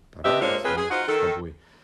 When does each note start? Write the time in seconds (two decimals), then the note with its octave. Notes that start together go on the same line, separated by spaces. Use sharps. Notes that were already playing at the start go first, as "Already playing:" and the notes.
0.25 C3 D4 G4 B4 D#5 E5
0.41 G#3 A#3 C4 D4 F4 C#5
0.64 C4 F4 G#4 B4
0.77 G#4
0.90 D#4 F4 F#4 C5 F#5
1.08 D#3 A4